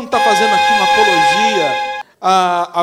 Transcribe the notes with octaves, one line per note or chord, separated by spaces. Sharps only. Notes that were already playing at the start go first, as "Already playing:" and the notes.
C5 G#5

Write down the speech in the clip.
não está fazendo aqui uma apologia a,